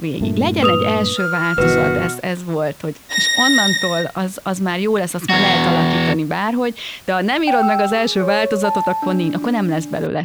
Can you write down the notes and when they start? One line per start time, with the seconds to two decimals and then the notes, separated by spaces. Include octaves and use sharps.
0.21 G2 A#2 A3
0.62 B4 D#6 F7
1.18 F6
1.58 G1 B2 D#3 E3 F#4 B4
3.12 A#6
5.29 E2 F#4
7.47 G5
7.63 E6
7.92 G#4
8.21 C#5
8.64 A5
9.02 D4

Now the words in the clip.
végig. Legyen egy első változat, ez, ez volt, hogy, és onnantól az, az már jó lesz, azt már lehet alakítani bárhogy, de ha nem írod meg az első változatot, akkor, nincs, akkor nem lesz belőle